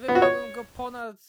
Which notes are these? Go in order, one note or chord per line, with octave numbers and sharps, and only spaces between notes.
B3
F#4
C#5